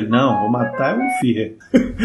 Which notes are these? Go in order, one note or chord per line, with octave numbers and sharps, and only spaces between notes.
C#6
G#5
C#5
C5
F#5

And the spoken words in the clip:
Sim. Não, vou matar o Führer.